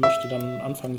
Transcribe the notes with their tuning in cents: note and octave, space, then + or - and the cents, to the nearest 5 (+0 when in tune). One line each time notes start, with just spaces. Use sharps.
E5 +10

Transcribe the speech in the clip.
möchte dann anfangen